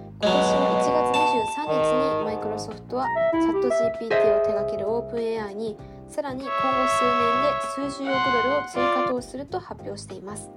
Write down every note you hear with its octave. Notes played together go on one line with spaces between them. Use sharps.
B2 F#3 G#3
A5
D#3
G#2
A#5
E5
E4
G4
E5
G#4 C5 D#5 E5
C#5 E5
F#5 C6
F4 D5